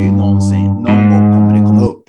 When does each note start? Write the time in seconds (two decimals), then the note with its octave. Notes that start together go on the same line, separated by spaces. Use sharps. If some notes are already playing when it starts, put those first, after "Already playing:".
Already playing: G2
0.88 G#2